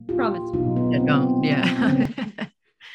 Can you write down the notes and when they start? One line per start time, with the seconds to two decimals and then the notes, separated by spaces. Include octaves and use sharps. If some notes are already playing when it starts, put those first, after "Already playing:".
Already playing: A#2 F#3 A#3
0.09 F4 G4
0.53 B2 F#3 B3 D#4 F4
0.76 B3
0.98 C4
1.79 C4
1.88 C#3 F#3 B3 C#4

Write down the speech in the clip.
Promise. Yeah, don't. Yeah.